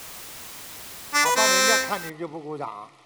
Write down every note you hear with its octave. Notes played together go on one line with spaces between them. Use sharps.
D4
B4
C4